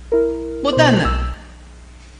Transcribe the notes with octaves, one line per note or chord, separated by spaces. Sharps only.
E4 A#4
B2 C5
B1 E6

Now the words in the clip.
不但呢，